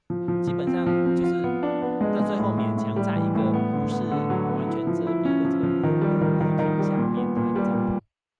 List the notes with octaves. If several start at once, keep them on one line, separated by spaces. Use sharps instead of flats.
F3
F3
F3
C4
F3
C4
F4
B3
D4
B3
G#3
G#3
A2
A2
A2
G3
E3
A2
B3
D3
B3
D3
F#3
B3
E4
F3
E4
C#4
F3
F3
D#3
G3
D#3
D#3
D#3
G3
A#2
B3
A#2
G3
A#2